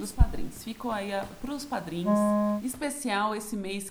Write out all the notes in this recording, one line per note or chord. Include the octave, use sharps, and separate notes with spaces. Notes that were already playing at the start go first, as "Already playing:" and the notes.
G#3